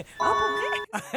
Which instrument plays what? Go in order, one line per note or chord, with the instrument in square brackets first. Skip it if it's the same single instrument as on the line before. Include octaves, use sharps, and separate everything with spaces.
[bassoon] G#4 [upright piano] E5 C#6 F#6 [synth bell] B5 [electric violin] A6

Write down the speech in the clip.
Ah, pour vrai?